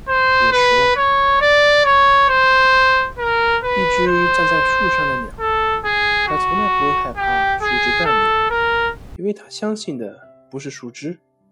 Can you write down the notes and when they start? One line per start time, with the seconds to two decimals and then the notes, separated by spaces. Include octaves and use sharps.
0.08 C5
0.52 B4
0.96 C#5
1.41 D5
1.85 C#5
2.29 C5
3.18 A#4
3.63 B4
4.08 C5
5.40 A4
5.85 G#4
6.28 F#4
7.17 G4
7.62 G#4
8.05 A4
8.50 A#4